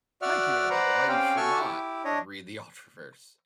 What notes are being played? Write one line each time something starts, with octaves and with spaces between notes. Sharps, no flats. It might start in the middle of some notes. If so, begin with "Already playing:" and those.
F#4 D5 E5 F#5 F6
B4 C5 D5 F#5 A#5
C4 C#4 G4 C5 F5 G5
F#4 A4 E5 G#5 C#6 F6
E4 G4
D4 C#5 D#5